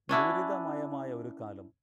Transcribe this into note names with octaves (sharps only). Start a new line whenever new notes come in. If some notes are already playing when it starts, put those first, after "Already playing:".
C#4 D4 E4 F#4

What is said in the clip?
ദുരിതമയമായ ഒരു കാലം